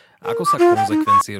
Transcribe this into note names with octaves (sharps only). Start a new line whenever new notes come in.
A#4
D6
F4
G5
D#4
C#6